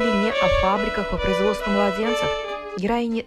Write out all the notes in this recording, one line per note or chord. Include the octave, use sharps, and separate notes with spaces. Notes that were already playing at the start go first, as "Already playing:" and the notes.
Already playing: B4 E5
C#5 D5
B4 E5
B4 D5
B4 E5
A4 D5
G#4